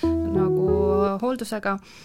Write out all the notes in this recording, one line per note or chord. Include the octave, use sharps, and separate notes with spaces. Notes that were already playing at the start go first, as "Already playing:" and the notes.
E2 E4
D#3 F#4
E2 G#4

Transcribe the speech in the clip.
nagu hooldusega,